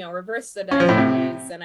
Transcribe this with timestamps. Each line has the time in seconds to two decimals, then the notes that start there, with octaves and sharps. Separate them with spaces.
0.71 C#4
0.80 F3
0.89 A2
0.97 C3